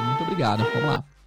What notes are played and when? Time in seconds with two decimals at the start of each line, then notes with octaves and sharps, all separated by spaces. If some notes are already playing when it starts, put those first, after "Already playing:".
Already playing: A4
0.57 A#4